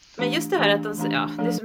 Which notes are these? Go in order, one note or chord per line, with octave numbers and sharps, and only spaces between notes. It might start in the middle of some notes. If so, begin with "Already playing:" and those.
E3 A3 D4 G4
E3 A3 D4 G4
E3 A3 D4 G4
F3 A3 D4 A4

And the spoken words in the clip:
Men just det här att de, ja, det är så